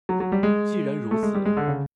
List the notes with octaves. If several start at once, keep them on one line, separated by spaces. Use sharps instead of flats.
F#3
F#3
G3
G#3
A3
G#3
G3
G#3
D3
C#3